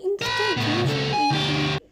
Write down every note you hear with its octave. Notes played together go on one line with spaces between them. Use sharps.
A#4 B5
A2 B3
C#2 A4
G#5
D2 G4